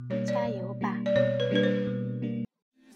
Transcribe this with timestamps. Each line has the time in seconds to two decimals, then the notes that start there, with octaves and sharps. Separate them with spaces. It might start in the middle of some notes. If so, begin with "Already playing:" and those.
Already playing: B2
0.10 G3 A#3 D4 C#5
0.28 D5
0.45 B2
0.81 G3 A#3 D4
1.06 D5
1.16 B2 C#5
1.40 B4
1.51 G3 A#3 D4 B4
1.63 C5
1.87 B2
2.22 G3 A#3 D4